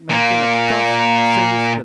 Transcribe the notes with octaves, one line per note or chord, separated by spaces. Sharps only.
A#2 A#3